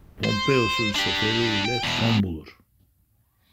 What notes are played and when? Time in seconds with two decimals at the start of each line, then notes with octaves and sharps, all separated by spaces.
0.24 C5
0.96 D4 G4
1.65 G5
1.84 E2 B2